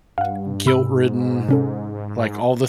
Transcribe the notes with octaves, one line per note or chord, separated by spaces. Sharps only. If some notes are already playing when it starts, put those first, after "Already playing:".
G2 F5 F#5
G#2 C3 B5 E6
C3 C#4 A4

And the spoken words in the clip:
guilt ridden like all the